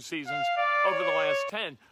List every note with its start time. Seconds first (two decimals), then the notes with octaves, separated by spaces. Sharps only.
0.27 F5
0.57 D5
0.86 C#5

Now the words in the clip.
seasons over the last 10.